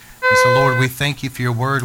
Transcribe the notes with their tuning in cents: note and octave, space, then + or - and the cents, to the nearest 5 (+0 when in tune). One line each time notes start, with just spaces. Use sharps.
C5 -45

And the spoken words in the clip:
And so, Lord, we thank you for your word.